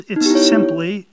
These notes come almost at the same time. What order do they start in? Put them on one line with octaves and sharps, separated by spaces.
D#4 B3 G4 E4 C#5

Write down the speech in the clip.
it's simply,